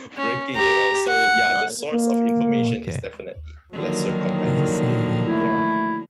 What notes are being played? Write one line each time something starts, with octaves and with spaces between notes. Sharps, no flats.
C#4
G4 A#5
F#5
A#3
D3 D#3 F3 F#3 A#3
A3 E4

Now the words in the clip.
breaking you know? So yeah the source of information is definitely lesser compared I see. yeah.